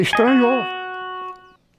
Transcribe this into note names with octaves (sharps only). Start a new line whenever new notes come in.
D#5 G#5
F#4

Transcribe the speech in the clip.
estranhou.